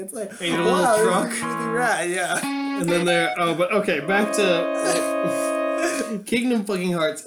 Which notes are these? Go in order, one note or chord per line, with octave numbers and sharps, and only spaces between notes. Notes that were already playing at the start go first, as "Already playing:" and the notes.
G#3 F#4 B4
F3
E3 C#4 C6
C#4
D4 B4
F#5
C#4 E4 C5 C#5 D#5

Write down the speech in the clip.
It's like And your little wow, truck. this is really rad, yeah. And then there. Oh, but okay, back to. Kingdom fucking Hearts.